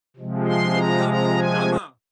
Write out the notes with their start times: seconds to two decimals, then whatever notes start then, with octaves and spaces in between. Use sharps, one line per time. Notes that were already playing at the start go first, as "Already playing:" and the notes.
0.17 C3 F3 G#3
0.47 C6
0.77 A#5
1.08 A#5
1.38 G#5